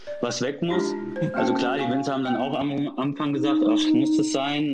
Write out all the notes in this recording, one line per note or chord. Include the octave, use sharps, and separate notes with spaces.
D5
G#3 D4 E4 F4 G4
C5
A#3 C4 C#4 F#4 G5 A5
F5 G#5 C#6
B3 G5
D#4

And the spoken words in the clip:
was weg muss. Also klar, die Winzer haben dann auch am Anfang gesagt, ach, muss das sein?